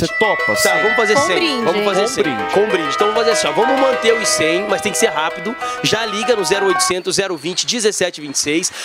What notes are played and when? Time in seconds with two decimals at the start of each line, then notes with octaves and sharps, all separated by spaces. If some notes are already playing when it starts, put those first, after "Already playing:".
Already playing: D#5
0.08 E5
0.24 F#4
0.39 B4 E5
0.54 D#5 E5
0.70 A4 F#5
0.86 E5
1.01 E5
1.15 F#4
1.31 F#4 A4
1.46 F#4 A4
1.62 E4
1.78 E4
1.93 G4
2.08 G4
2.23 C4 B4
2.39 D#4 A4
2.54 C4 B4
2.64 A4
2.70 B4 D#5
2.85 E4
3.00 B3 F#5
3.16 B3 D#5
3.31 E4
3.46 D#4
3.62 C4
3.68 B4
3.77 D#4 C5
3.92 G4 B4
4.08 E4 B4
4.24 B3 D#5
4.39 E4 D#5
4.55 G4
4.69 G4
4.85 B4
5.00 G4 E5
5.16 B4
5.30 E4
5.46 E4
5.61 B3 F#5
5.78 B3
5.92 A4
6.08 D#5
6.23 D#4 F#5
6.39 D#4
6.54 C4
6.70 F#4
6.76 F#5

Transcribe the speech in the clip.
Você topa? Tá, 100? vamos fazer Com 100. brinde, vamos fazer Com 100. brinde. Com brinde. Então vamos fazer assim, ó. Vamos manter os 100, mas tem que ser rápido. Já liga no 0800 020 1726.